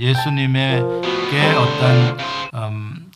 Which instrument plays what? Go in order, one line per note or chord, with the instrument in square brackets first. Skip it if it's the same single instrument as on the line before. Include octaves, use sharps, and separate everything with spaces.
[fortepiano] G5 A5
[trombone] F3 [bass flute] A#4
[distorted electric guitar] A2 B3 [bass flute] F#4
[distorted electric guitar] A2 C5 [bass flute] D3 [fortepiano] G3 C4 [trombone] A4
[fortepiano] F4 D5
[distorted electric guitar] C#3 C5